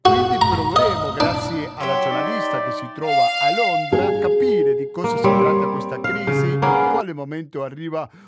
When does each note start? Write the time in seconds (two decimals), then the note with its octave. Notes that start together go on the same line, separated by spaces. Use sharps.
0.05 F#4
0.41 A#5
0.76 D#5
1.20 D4
1.81 F#3 G4 C#5 E5 C6
2.11 D#4 D5
3.04 F5
3.92 G#4
5.04 A#3
5.24 G3 C4 C#5
6.04 F5
6.27 C#3
6.62 A#3 B3 C#4 G#4